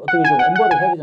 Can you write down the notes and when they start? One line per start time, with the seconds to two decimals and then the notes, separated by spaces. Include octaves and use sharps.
0.08 F#5
0.24 G#5
0.39 F#5
0.56 F#5
0.71 G#5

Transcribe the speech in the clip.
어떻게 좀 엄벌을 해야 되지